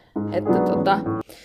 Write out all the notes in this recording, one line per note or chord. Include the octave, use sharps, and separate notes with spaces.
G#2
F#3 B3 D4 G#4
A1
A2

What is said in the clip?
Että tota,